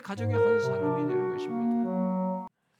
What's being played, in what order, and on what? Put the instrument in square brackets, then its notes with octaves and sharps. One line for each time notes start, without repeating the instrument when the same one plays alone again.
[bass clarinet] G#2
A#4
C3
D4
F#4
A#3
F#3